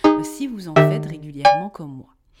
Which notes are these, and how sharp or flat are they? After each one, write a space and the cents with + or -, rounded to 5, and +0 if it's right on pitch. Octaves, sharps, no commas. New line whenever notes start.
D#4 -10 G#4 -35
D#3 -45 G4 +0 E5 -10
D5 -15 G#5 -40